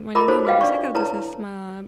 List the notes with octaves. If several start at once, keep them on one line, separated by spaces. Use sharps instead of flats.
F4 A#4 D#5 A#5 B5 D6
D#4 F#4 A4 C5 C#5
F#4 G#4 B4 D#5 F5 G5
D4 D5 C#6
E4 A4 B4 C#5 A5 A#5